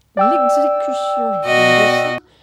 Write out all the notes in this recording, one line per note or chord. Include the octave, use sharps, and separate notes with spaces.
D5 G5 E6
B2 F#4 D#5